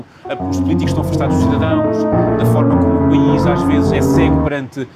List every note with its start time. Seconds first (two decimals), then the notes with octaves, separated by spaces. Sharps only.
0.25 F#4
0.39 F#2
0.54 C4
0.68 F3
0.83 F#1
0.97 F#1
1.12 D#3
1.26 F2
1.40 A2
1.55 A2
1.70 D#4
1.84 A3
1.98 D#4
2.12 A#1
2.27 A3
2.41 A#2
2.55 C#4
2.70 F2
2.84 A3
3.00 C#3
3.14 A3
3.28 F#1
3.43 F3
3.56 F#2
3.72 A3
3.85 F1
4.00 C#3
4.14 D#2
4.29 D#4